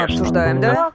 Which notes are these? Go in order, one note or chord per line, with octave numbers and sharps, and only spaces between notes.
E2
E2
C3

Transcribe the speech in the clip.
мы обсуждаем, да?